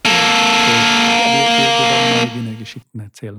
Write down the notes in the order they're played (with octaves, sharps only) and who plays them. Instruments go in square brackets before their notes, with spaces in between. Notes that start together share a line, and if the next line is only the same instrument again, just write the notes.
[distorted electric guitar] A#3 A4